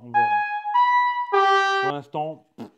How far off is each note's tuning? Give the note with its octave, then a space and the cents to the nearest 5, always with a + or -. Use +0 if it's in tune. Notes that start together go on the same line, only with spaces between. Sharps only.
G#5 +5
B5 -10
G4 -5